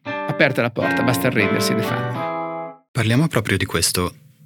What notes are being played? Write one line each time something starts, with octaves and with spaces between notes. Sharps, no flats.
G3 D4 A5
F2 C#4 F4 A#4 C5 F5
G3 A3 C4 D4 E4 F4
B2 G3 D4 F#4
E3 C4 E4 G#4